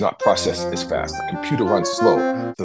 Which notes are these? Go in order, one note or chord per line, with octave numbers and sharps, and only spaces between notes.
C5
F2
F3
C4
D#2
G5
D4
F4
C#5
F4
C4
A#2